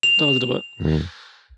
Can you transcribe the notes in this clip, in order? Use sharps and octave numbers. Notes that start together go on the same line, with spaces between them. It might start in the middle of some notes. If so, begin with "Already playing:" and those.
F7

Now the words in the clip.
Da war sie dabei. Hm.